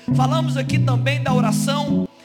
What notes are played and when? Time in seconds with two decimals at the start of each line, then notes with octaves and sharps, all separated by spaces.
0.08 C#3 B3
0.67 B2 F#3 C#4
1.27 D#3 G#3 B3
1.88 F#3 C#4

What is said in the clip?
Falamos aqui também da oração